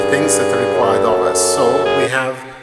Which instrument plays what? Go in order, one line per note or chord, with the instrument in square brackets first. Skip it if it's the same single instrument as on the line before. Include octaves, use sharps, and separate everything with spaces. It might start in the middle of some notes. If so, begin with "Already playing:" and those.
Already playing: [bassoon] G2 [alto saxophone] G#4
[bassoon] F#2
[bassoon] G2 [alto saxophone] A4
[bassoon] F#2
F#2
[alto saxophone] G#4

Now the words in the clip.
things that are required of us. So we have